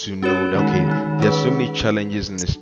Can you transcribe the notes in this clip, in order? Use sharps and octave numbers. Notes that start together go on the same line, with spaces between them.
C#4 F#4 A#4 C#5
D#3 G#3 D#4
D#3 G#3 D#4
D#3 G#3 C#4 G#4 B4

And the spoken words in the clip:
to know, that, okay, there are so many challenges in, this,